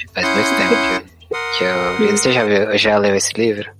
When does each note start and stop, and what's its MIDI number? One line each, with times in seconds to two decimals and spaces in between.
0.23 0.97 61
0.23 0.97 64
0.23 0.97 78
0.23 0.97 84
0.23 0.97 87
0.23 0.97 91
1.33 2.46 70
1.33 2.46 78
1.33 2.46 84
1.33 2.46 87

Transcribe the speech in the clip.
Faz muito tempo que que eu vi. Você já, viu, já leu esse livro?